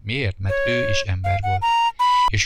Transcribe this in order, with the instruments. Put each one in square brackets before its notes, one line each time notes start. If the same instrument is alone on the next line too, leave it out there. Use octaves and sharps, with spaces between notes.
[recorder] C#5
F5
F#5
A#5
B5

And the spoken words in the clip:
Miért? Mert ő is ember volt és